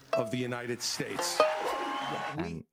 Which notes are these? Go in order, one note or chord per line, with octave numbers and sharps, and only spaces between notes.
E5
F3
D#5